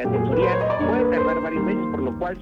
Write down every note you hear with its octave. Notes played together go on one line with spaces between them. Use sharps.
A#2 F#3 A3 G4
G#4
B4
C5
C#5
D#5
D5
D3 G3 A#3 C#5
B4
C5
D#3 G3 A#3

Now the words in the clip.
Defensoría puede tardar varios meses, por lo cual